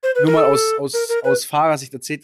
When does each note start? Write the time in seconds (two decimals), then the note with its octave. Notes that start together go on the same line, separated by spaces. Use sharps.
0.03 C5
0.15 B4
0.26 A#4
0.37 A4
0.93 A#4
1.09 A#4
1.24 B4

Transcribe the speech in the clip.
nur mal aus, aus, aus Fahrersicht erzählt.